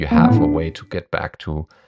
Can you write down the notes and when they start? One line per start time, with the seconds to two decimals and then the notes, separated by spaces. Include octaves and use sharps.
0.11 A#3
0.18 E3
0.24 B3
0.30 A2
0.37 D4